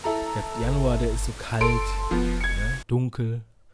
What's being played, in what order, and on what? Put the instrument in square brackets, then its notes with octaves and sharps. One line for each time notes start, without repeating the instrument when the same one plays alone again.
[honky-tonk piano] E4 A4 A#5
[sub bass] G1
[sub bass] F#1 [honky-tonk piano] A4 C6 D7
[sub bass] F1 [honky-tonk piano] F3 B3
[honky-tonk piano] G#6 C#7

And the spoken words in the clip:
Der Januar, der ist so kalt, ja, dunkel,